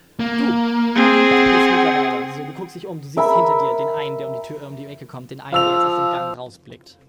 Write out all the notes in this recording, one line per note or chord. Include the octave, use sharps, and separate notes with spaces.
A#3
C4 G#4
F#5
A#4 E5 G#5 B5
F3 F5 E6 F7